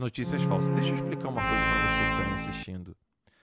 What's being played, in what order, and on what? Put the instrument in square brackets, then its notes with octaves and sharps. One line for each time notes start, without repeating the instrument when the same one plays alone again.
[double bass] C#3 F3
[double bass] A1 [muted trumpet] C4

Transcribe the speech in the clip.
notícias falsas. Deixa eu explicar uma coisa para você que está me assistindo